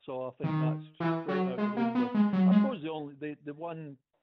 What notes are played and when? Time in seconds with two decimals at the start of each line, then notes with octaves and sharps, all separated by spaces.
0.44 D#3
1.00 E3
1.28 F#3
1.58 G#3
1.77 A#3
1.95 B3
2.14 G#3
2.33 F#3
2.51 G#3